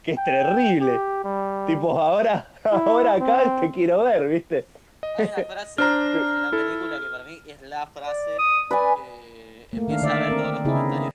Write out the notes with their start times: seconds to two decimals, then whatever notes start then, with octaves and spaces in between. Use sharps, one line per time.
0.18 G5
0.81 G4
1.24 G3
2.73 E4
3.21 C4
5.03 D#5
5.78 D4 C5 A#5 F6
6.52 E4 A4
8.07 D5
8.39 D#6
8.71 B4 D5 G#5
9.73 A3 A#3
9.88 D#3 D4 F5
10.02 D3 D5 E5
10.30 C4 A#4
10.65 C#3 B3 D#4 E4 G#4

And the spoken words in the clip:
que es terrible. Tipo, ahora, ahora acá te quiero ver, ¿viste? Hay una frase en, la película que para mí es la frase que empieza a ver todos los comentarios